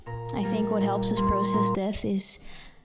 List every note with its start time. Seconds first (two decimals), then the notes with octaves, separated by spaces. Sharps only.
0.06 A#2 A#5
0.43 G3 A#3 A#5
0.79 A#2 A#5
1.16 G3 A#3 C6
1.45 C6
1.53 A#2 A#5